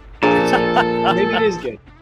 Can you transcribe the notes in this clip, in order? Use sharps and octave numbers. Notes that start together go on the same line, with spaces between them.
A#2 F3 D4 G#4 A4 G#5 A#5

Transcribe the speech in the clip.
Just kidding. Maybe it is good.